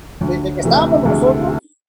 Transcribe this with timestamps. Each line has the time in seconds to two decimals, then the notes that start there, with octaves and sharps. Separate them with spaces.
0.21 D2
0.63 C3 E3 A3
1.05 D2 G#4
1.26 A4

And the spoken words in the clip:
desde que estábamos nosotros,